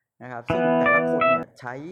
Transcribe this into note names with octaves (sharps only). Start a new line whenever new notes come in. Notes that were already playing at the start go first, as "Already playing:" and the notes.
E3 B3
D5
E5